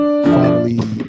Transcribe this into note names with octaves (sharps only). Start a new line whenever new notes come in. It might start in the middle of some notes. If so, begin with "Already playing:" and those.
Already playing: D4 D5
G2 D3 F3
E5
D5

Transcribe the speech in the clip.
finally